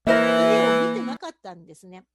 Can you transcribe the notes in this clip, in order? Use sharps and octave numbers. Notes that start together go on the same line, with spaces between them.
E3 A#3 A#4 C5 E5